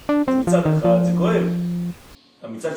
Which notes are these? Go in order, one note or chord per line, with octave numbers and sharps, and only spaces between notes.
D4
C4
F3
D#3
F3